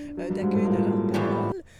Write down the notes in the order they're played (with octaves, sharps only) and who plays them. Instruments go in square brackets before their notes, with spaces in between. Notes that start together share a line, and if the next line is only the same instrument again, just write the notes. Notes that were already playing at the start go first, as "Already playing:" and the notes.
Already playing: [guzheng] D4
[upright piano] F#3
G2 G3
G#2 G#3
A2 A3
A#2 A#3
[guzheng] A2 E3 G3 B3